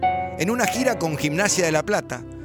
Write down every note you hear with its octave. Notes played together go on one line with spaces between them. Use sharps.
G#2 F#3 F#5
F#5
E2 C#3 F#3 E5
E2 C3 D#3 F#3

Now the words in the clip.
En una gira con Gimnasia de la Plata,